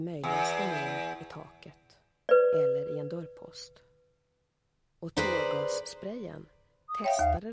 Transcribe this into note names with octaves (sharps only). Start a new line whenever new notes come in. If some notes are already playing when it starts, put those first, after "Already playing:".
E2
B4 D5
G#4 B4 C5 D5 A#5
D#6
C#5 E5 F5 G5
D#2 F5